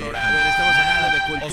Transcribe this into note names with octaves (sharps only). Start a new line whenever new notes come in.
G5